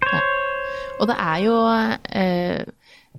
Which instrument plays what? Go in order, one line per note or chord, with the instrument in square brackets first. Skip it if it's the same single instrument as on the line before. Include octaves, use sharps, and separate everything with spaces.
[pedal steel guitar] C5 C#5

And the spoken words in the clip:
Ja. Og det er jo eh,